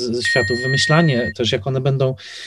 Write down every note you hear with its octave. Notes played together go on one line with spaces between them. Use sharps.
A#6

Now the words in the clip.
światów, wymyślanie też, jak będą